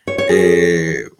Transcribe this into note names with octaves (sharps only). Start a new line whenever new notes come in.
C#5
C#5
G#4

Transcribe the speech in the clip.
eh,